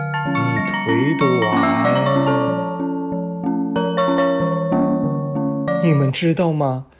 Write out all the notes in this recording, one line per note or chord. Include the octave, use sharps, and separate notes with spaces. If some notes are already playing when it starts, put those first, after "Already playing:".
Already playing: D3 F5 F6
A5 A6
F3 C#4
C#6 C#7
G3 A#6
C#7
A#5 A#6
C#4 A#5 A#6
F3 C#6 C#7
A#5 A#6
A#3 C#4 D6
E5 E6
G3 D5 D6
A#5
C#5 C#6
C#4
A4 A5
F3
C#4
F3
A3 C#4
F3 A#4 A#5
C#5 C#6
C#4
C#5 C#6
E3
G3 A#3 C#4
D3
A3 C#4
F3 D5 D6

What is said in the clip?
你腿短。你们知道吗？